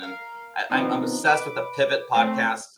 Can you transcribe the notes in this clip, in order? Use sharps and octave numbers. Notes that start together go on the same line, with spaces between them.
A#4 F5
D#3 F3 B3 C4 D4 D#4
B4 D6
A3 C4